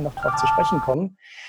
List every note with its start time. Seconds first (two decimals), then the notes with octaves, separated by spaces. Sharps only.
0.17 G5
0.23 F6
0.28 D6
0.34 A5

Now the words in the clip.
noch darauf zu sprechen kommen.